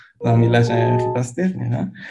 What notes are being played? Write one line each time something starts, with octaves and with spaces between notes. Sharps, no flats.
A#1 G2 B2 A#4
F#4 G#4 D#5 A5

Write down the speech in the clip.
זו המילה שחיפשתי, סליחה.